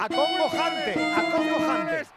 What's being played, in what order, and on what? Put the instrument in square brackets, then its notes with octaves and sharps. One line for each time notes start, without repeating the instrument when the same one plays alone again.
[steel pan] E4 [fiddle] F#5
[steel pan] E4 [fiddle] F#5
[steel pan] D#4 [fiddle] F5
[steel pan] E4
[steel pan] D#4 [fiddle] D#5
[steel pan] D#4